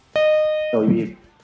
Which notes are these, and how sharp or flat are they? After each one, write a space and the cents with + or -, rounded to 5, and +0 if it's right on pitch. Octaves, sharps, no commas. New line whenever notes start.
D#5 -20